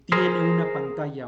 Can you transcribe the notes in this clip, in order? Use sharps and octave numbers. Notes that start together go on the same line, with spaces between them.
G#4 A#4 C5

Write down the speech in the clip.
tiene una pantalla